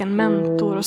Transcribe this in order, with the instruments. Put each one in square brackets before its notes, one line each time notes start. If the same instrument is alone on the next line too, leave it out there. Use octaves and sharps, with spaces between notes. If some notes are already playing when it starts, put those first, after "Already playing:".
[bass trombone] E3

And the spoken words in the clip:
en mentor att